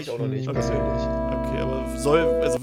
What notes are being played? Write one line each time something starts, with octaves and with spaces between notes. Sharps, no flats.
C3
A#1 A#3 E4 D5
B4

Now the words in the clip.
ich auch noch nicht, okay. persönlich. Okay, aber soll, also